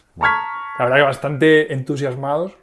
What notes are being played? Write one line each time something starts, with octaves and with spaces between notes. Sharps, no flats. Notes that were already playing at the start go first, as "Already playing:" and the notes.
A5 A#5 C#6 F6 G#6 B6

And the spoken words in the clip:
bueno. la verdad que bastante entusiasmados.